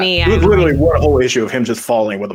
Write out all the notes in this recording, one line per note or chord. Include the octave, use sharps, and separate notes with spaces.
E1
D#2
D#3
E1
E1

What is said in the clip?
me, it was I'm literally like, one whole issue of him just falling with a